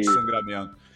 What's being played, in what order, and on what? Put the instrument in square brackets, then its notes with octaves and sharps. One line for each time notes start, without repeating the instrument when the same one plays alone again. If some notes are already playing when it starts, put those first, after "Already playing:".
[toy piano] E6